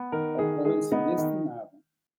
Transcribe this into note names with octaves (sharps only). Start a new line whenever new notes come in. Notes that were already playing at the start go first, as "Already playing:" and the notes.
Already playing: B3
D#3 A#4
D#3 G#4
G#3 G#4
B3 D#4
D#3